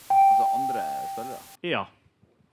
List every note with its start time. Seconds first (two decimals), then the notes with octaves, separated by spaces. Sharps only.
0.10 G5